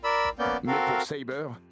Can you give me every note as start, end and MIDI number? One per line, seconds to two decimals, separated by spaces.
0.04 0.29 70
0.04 0.29 74
0.04 0.29 83
0.04 0.29 88
0.39 0.57 58
0.39 0.57 59
0.39 0.57 61
0.39 0.57 74
0.39 0.57 91
0.67 1.02 60
0.67 1.02 66
0.67 1.02 69
0.67 1.02 70
0.67 1.02 77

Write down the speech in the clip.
Mais pour Saber,